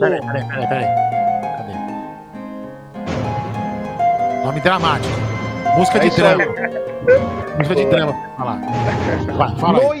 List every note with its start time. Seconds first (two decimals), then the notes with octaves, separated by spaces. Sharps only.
0.21 A#2 G#5
0.41 G5
0.52 F3 G#3
0.62 F#5
0.82 A#2 F5
0.97 F#5
1.12 F3 G#3 F5
1.27 F#5
1.43 D#3 G#5
1.57 G5
1.73 G#3 C4 D#4 G#5
1.88 A5
2.03 D#3
2.33 G#3 C4 D#4
2.63 C#3
2.94 F3 G#3 B3
3.24 C#3 G#5
3.54 F3 G#3 B3 G#5
3.84 D#3 G#5
3.99 F5
4.14 G3 B3 F5
4.30 E5
4.45 D#3
4.75 G3 B3
5.05 A2
5.35 F3 G#3 C4
5.65 A2 F5
5.81 F#5
5.96 F3 G#3 C4 C#5
6.11 B4
6.26 E3 A4
6.41 A#4
6.56 G3 A#3 C5
6.71 C#5
6.87 E3 C5
7.13 D5
7.17 G3 A#3 C#5
7.42 D#5
7.47 D#3 D5
7.77 G#3 B3 D#4 D#5
8.08 D#3 A5
8.38 G#3 B3 D#4
8.63 G5
8.68 A#2 G#5
8.98 G3 C4 D#4
9.29 A#2 G#5
9.58 G3 C4 D#4 G5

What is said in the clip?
Peraí, peraí, peraí, peraí. Cadê? Nome dramático. Música é de drama. Música de drama pra você falar. Vai, fala no aí.